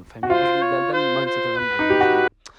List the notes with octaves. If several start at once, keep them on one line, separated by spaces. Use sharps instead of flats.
F#4
F4 C5
C#5
C5
C5
B4
D#4
G4
F#4